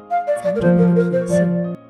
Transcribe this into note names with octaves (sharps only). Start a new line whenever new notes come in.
F5
D5
D5
A#4
F3 C5
A#4
A#4
C5
F3 D5